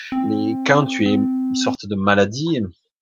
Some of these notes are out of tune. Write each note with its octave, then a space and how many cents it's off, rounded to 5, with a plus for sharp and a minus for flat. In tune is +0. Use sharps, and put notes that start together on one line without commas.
C4 +15
C4 -15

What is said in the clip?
les, quand tu es une sorte de maladie,